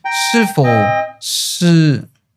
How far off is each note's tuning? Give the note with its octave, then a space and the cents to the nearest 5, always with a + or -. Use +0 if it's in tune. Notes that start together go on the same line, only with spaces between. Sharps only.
G5 +0 A#5 +0
C4 +0 D#5 +0 G5 +35